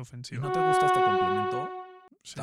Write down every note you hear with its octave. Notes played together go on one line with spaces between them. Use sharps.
F#4